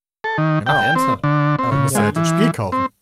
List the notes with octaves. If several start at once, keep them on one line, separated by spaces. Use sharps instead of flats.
A4
D#3
G5
C4
D3
C4
C#3
G#3
E3
C4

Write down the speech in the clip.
Genau. Ach, ernsthaft? aber du musst Ja. dir halt das Spiel kaufen.